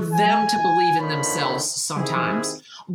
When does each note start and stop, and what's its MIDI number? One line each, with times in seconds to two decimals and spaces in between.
0.12 0.97 80
1.00 1.62 46
1.00 1.62 50
1.00 1.62 51
1.00 1.62 53
1.00 1.62 73
1.00 1.62 83
1.96 2.54 48
1.96 2.54 51
1.96 2.54 60
1.96 2.54 64
1.96 2.54 68